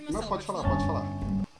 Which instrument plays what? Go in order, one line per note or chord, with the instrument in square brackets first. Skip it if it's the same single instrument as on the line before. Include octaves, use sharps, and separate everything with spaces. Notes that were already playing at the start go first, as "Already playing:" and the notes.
[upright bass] D3
[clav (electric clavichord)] G1 C#4 A5 [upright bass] F2 D4
[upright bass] G3